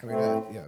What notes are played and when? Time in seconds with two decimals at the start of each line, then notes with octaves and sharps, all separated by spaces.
0.06 A2 A3 C4